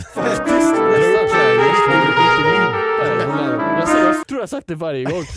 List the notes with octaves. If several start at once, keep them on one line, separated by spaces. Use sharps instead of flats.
B2 G3 A#3 C#4 D#4
D4 E4
B2 G3 A#3 G4 A4
D3 G3 A#3 G4 A4
G#4 A#4
C3 F3 A#3 G#4 A#4
G#4 A#4
A2 F#3 A3 G#4 A#4
G4 A4
D3 F3 G#3
C#4 D#4
G#2 D#3 F#3 D4 E4
D#4 F4